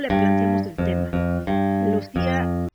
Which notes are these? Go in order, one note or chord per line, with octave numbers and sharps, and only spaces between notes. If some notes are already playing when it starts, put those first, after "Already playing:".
G2
F2
F2
G2
F2